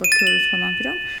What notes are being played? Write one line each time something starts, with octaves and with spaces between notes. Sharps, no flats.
D#7
A6
E7
F#7